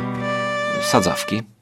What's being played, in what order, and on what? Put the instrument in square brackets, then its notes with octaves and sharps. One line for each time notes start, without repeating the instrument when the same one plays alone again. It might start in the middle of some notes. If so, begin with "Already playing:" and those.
Already playing: [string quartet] B2 G3
D5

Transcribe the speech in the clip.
sadzawki,